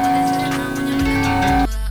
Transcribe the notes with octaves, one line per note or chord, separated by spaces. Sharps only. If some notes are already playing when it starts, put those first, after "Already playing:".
Already playing: A2 F#3 B3 C#4 E4 F#4
E3
C#3
C#3
C#3
C#3
C#3
F#3 A4
G4
C#3 F#3 F#4
C#3 G3 G4